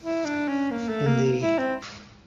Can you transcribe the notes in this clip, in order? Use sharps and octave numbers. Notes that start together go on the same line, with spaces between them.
E4
D4
C#4
A#3
A3
A#3
E4
C4